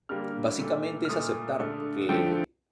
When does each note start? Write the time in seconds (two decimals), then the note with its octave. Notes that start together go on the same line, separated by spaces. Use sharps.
0.09 D3 G3 A#3 F6
0.59 A#2 A3
1.05 F6
1.09 A#2 A3 D#6
1.59 D3 A3
2.09 D3 F3 A3 G5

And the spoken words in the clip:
básicamente es aceptar que